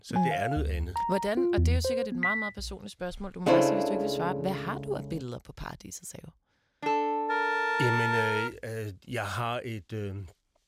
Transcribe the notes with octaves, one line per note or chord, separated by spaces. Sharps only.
G#5
F5
D2
A#5
F4
E2
C5
B3
B6
A#1
C#2 C#3 A3 D4 E4 C5
D4 A4
A#4 A5